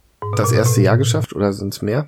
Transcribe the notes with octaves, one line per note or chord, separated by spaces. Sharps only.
G#2
B2
A#2
B2
A2